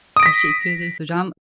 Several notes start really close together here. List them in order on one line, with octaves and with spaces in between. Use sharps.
D#6 D7 A#6 B6